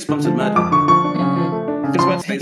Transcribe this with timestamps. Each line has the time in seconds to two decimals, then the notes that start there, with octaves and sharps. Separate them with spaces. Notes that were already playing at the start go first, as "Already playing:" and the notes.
0.09 D3
0.25 F3
0.40 G#3
0.56 F2 D6
0.72 D3 C#6
0.88 F3 C#6
1.04 D4
1.20 C#3
1.36 F3
1.52 A3
1.68 D4
1.83 C#3
1.99 F3 C6